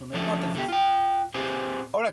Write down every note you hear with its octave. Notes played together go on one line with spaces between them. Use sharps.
D3 F3 A3 C#4
D3 A3 B3 G4
F4 G5
C4 G4 G#4 B4 C5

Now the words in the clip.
una hipótesis. Ahora